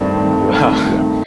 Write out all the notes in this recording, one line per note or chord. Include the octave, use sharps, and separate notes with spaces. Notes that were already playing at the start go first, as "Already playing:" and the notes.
Already playing: G2 D#3 A3 C4 D5
G2 D#3 A3 C4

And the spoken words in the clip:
Yeah, yeah.